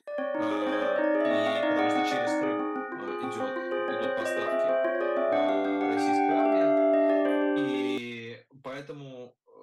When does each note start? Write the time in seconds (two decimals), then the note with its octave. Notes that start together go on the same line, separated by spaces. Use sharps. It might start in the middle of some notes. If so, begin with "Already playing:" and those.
0.07 D5
0.18 C4 C#5
0.35 D#4
0.51 G#4
0.62 C4 C5
0.73 C#5
0.82 C4 D5
0.96 D#4 D#5
1.04 D5
1.15 G#4
1.21 E5
1.25 D#5
1.31 C4
1.47 C4 F5
1.55 D5
1.63 D#4 D#5
1.79 G#4 F#5
1.95 C4 F#5
2.11 C4 D5
2.27 D#4
2.43 G#4
2.59 C4
2.76 C4
2.92 F4
3.08 G#4
3.23 C4
3.40 C4 C5
3.56 F4
3.71 G#4 C5
3.88 C4 C#5
4.04 C4 C5
4.20 F4
4.26 D#5
4.36 G#4
4.47 E5
4.52 C4
4.68 C4 C5
4.84 F4 C#5
4.95 C#5
5.01 G#4 D5
5.17 C4 E5
5.32 D4 F#5
5.49 G4 F5
5.65 D4 F5
5.81 G4 F#5
5.97 D4 G5
6.09 G4 G5
6.18 F#5
6.29 D4 E5
6.40 F5
6.45 G4
6.52 E5
6.61 D4 F5
6.77 G4 E5
6.93 D4 D#5
7.09 G4 D5
7.25 D4 C5
7.42 G4
7.58 D4
7.74 G4